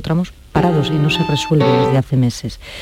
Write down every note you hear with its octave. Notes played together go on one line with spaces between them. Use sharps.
F3 D#4 G4 G#4
A5
F#3 B3 C#4 G4 A4 C#5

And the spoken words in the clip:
tramos parados y no se resuelve desde hace meses.